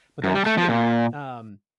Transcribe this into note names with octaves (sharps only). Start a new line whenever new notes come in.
F#2
G3
A3
F3
A#2